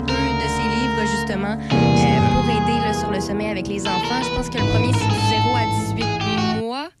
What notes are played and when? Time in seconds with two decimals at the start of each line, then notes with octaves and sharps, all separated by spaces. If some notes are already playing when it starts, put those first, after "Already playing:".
Already playing: D2 C#3
0.09 A#4
1.71 E2 C3 E3 G3 A#3 G#4
3.87 A4
4.05 A#4
4.22 B4
4.58 A1 G#2 E3 B4
4.94 A#4
5.02 A4
5.10 G#4
5.18 A4
6.02 G#4
6.21 G4
6.38 F#4